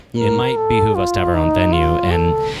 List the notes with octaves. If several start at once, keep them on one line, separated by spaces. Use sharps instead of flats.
A#4
A4
F4
D#4
F4
A4